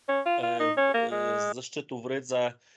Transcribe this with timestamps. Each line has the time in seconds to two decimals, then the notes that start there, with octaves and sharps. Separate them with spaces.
0.09 C#4
0.26 F4
0.43 F4
0.60 D#4
0.77 C#4
0.94 A#3
1.11 G#3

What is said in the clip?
e, e, ze szczytu w Rydze